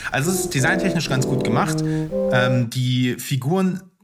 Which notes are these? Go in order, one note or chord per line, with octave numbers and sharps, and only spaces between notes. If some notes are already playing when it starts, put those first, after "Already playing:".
G#2 F4 F#4
F3 B3 E4 A4 D5
B2 D3 E3 G3
D#3
G3 C5